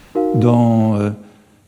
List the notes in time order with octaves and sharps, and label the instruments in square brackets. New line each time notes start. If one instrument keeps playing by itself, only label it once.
[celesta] D#4 F#4 A#4 F5